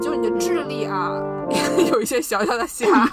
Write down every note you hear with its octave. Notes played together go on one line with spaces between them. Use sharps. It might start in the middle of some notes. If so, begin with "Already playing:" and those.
Already playing: A2 F3 A#3 F4 A#4
D3 G3 D4
C2 C3 F3 A3 D4